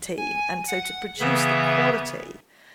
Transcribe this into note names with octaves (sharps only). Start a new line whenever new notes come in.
G#5
F#5
C#3 E3 B3 E5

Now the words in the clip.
team, and so to produce the quality